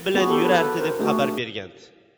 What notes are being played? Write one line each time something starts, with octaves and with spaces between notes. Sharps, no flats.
B3 D4 F#4 G#4
G4 A4
A4 B4
A4 B4
A#4 C5
A3 D4 F#4 G#4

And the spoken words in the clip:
bilan yurardi deb xabar bergandi